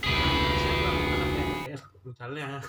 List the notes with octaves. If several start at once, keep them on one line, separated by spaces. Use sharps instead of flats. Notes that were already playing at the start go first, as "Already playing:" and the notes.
E1 C#2 G#4 B4